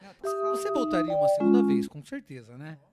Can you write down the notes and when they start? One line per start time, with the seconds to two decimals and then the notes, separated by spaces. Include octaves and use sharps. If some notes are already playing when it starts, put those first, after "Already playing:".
0.24 G4 E5 D#6
0.75 D#4 E5 D#6
1.08 D5 G5
1.40 G#3 C#4 F4